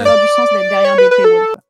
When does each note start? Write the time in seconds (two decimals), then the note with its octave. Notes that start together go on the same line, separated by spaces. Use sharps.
0.05 D5
0.85 C#5
0.98 B4
1.11 B4
1.24 A4